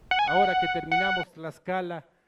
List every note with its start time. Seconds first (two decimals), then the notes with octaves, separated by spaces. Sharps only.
0.11 F#5
0.19 G#5
0.28 F#5
0.92 F#5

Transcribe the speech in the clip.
ahora que terminamos Tlaxcala